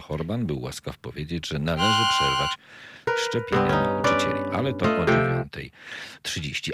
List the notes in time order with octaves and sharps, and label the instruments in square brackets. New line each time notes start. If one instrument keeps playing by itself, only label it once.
[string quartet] G5 C6 F6 F#6
[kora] A#4 B4
G2 B3 C4
C#4 D#4
C#4 B4 D5
A3 F4 D#5
C3 F3 A3 G5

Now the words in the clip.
Horban był łaskaw powiedzieć, że należy przerwać szczepienia nauczycieli, ale to o 9.30.